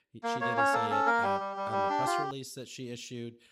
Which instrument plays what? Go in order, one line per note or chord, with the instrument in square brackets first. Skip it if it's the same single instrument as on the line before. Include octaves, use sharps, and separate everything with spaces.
[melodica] A#3
A#3 C#5
C#4 C#5
A#3 A4
C#4 A4
A#3 A#4
G3 G4
G3
G3
G3
D4
F4